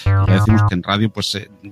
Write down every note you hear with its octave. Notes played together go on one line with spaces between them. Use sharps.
G2
G#2
G#2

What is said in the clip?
que ya decimos que en radio pues eh,